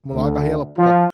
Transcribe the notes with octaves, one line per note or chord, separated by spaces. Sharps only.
D2
F3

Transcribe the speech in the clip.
Mulla on aika helppo